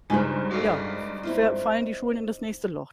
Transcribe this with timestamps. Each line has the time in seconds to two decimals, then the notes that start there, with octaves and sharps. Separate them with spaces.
0.10 C#2 G2 C#3 G#3 D#4 C5 G#5 A#5
0.51 F#4 A4 D5 D#5 F5
1.23 C4 E4 F4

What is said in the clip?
ja, fallen die Schulen in das nächste Loch.